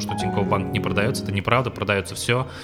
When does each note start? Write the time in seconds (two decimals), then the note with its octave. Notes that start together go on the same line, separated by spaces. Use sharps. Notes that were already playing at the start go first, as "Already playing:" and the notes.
Already playing: G#2
0.09 G#5
0.20 F#3 F#5
0.46 C#3
0.73 F#3
0.98 G#2